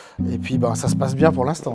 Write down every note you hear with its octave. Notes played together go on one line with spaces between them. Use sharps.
F#2 F#3 B3
A2 E3 B3
A2 E3 G3 C4
F#2 F#3 C4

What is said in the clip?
Et puis, ben, ça se passe bien pour l'instant.